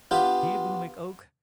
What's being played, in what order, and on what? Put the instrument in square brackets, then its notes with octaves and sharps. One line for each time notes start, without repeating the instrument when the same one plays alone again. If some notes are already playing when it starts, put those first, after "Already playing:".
[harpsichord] B3 D4 F4 G4